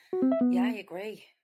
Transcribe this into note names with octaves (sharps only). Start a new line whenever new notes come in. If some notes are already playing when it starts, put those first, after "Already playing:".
F#4
C4
E5
B3